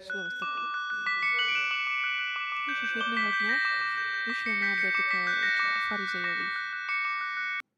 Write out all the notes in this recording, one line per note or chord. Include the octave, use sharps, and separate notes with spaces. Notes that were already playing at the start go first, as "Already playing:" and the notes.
F#6
F#6
D6
D6
F#6
F#6
D6 B6
D6 C#7
F#6 F#7
D7
F#6 E7
D6 F#7
D6
F#6
F#6
D6
D6
G6
G6
D6 G7
D6 B6
G6
B6
G6 A#6
D6
D6
G6
G6
D6 B6
D6 C#7
G6 B6
G6 C#7
D6 C#7
D6 B6
F#6 G6
F#6 A#6
D6
D6
F#6
F#6
D6 A#6
D6
F#6
F#6
D6 C#7
D6
F#6
F#6